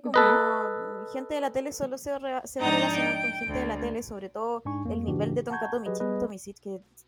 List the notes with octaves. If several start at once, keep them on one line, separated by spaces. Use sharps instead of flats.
A4 B4 D#5
G#2 F3 D4 D#4 A#5 G6
G5
D2
G#2 D4 G#5 C#6
F2 A#3
G#2 C#3 E3 D4 F#4 G4
F#5 A5 A#5 C#6 G6 G#6
F#3 G4 G#4 B4 D#5
G3 B3 G#4 B4 D#5